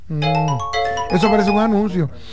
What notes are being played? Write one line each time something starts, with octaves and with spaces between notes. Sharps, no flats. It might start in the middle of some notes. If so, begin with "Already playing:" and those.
A4 C#5 F5 G#5
A5
B5
C#6
A4 C#5 F5 B6
A6
B5
G#5
A4 F5 A5
G#5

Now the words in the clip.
Mm, eso parece un anuncio.